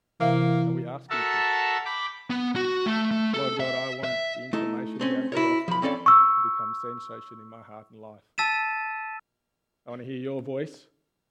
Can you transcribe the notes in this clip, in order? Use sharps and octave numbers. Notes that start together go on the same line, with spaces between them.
C3 E3 A#3 E5 F5
F#4 A4 A#4 E5 A5
G5 B5 D6
B3
F#4
A3
A3
A4
E5
E5
A3 D#4 E4
A3 C4 C#4
E4 F#4 A#4 C#5
F3 B5
C4 C#4 A4 D5 F5
C#6 E6
A5 E6 A6 B6 D#7 E7